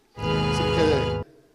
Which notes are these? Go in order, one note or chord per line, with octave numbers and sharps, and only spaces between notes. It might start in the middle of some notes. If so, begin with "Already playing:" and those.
G#1 D#2 B2 G#4 B4 F6